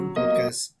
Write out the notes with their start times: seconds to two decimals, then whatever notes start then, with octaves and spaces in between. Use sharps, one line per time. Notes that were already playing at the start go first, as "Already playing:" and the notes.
Already playing: F#3
0.16 A#3 D#5